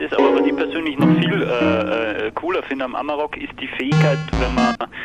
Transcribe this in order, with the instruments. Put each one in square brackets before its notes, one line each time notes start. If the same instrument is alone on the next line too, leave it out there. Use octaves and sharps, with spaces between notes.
[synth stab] C#4 D4 F#4 G#4 A#4 B4
C#3 E3 F3 B3 D#4
F#2 D#4
[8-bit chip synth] D#3
A1
A#3